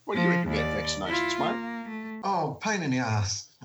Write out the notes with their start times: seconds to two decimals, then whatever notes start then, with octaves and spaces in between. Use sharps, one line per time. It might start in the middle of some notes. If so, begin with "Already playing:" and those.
0.14 F3
0.48 D#2 D5
1.06 E4 F4
1.41 A#3
1.88 A3